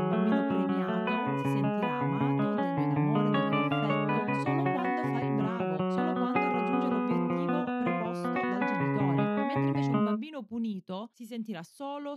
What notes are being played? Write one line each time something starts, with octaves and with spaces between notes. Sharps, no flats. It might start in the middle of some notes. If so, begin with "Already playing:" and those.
Already playing: F#3 G#4
A3
C#4
F#3
F#3
A3
B3 B4
C#3
C#3
G#3
B3 B4
C#3
C#3
G#3
C#4
D3
D3
G#3
C#4 C#5
D3 D5
D3 F5
G#3 C#5
B3 B4
C#3 B4
C#3 F#4
F#3 F#4
F4
B3 F#4
C#3
C#3
F#3
F#3
F#3
B3
B3
F#3 G#4
F#3
B3
B3
F3
F3
B3
B3
F3 F4
F3
B3
F#4
B3
C#4 B4
C#3
C#3
G#3
C#4
C#3
C#3
G#3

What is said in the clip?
Un bambino premiato si sentirà amato, degno d'amore, degno d'affetto, solo quando fa il bravo, solo quando raggiunge l'obiettivo preposto dal genitore, mentre invece un bambino punito si sentirà solo,